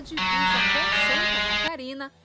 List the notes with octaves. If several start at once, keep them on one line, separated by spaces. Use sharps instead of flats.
F#3
G#3
G3
G#3